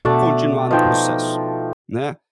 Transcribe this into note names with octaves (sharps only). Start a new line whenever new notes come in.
B2 A3 D4 F#4 D5 E5
F3 D#4 B4 D#5 G5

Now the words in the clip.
continuar no processo, né?